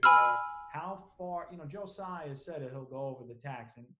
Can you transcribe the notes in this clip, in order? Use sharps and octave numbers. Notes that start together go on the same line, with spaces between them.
G#5 B5 E6 F6